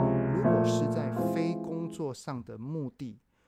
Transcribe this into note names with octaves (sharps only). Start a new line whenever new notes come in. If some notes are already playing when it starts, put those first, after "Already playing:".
Already playing: C#2 C3 F3 G#3 C#4
A#2 F3 A3
E3 G#3 C4 F4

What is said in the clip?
如果是在非工作上的目的，